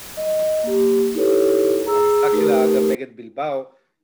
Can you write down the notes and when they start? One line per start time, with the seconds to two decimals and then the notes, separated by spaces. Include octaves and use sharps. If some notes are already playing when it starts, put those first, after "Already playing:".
0.17 D#5
0.64 A#3 G4
1.15 D#4 E4 G4 A4 B4 C#5
1.85 G#4 A#5 E6
2.32 A3 D#4 G4 A#4 B4